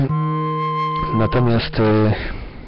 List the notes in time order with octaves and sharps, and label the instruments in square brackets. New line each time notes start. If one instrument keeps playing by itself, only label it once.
[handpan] D#3 [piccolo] C6